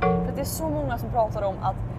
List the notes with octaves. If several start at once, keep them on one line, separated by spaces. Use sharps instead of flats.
F3 A4 A#4 F#5 C#6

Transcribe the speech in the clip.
för att det är så många som pratar om att